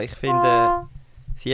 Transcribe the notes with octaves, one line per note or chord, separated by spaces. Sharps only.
F4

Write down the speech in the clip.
ich finde, sie